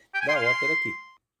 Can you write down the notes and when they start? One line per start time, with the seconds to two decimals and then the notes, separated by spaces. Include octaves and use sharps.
0.14 G5
0.21 G#5
0.28 C6
0.36 F5
0.43 C6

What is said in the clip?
da ópera aqui.